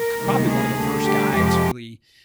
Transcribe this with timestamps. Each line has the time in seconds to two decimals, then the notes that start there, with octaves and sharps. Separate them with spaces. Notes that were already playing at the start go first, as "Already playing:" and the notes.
Already playing: A#4
0.20 D2 C3 D#3 G3 A#3
0.48 G#4
0.77 D2 D3 G3
1.05 G4
1.33 F2 C3 F3 G#3 G4